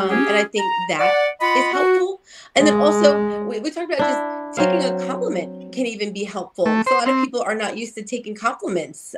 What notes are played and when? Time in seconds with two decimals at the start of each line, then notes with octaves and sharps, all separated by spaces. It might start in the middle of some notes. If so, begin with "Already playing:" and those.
0.09 C#4 G4 G#4
0.57 A#5
0.99 D5 F#5
1.41 F4 D#5 F#5 B5
1.73 F#4
2.59 G#3
3.99 D4 E4
4.57 F#3 C4 F5
6.66 A3
6.86 C5
7.06 C4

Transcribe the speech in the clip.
um, and i think that is helpful. And then also, we, we talked about just taking a compliment can even be helpful because a lot of people are not used to taking compliments.